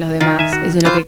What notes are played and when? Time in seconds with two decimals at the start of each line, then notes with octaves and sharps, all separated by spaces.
0.20 D#3 F4
0.39 E5 G#5
0.53 F#4
0.85 E3 F4 C5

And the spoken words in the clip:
los demás. Eso es lo que,